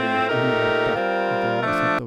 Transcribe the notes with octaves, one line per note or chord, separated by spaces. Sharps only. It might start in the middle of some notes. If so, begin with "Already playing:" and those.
Already playing: A2 A3 C4 F4
A#2 A3 D#4 G4 A#4
G3 C4 F4 A#4
F3 A3 D4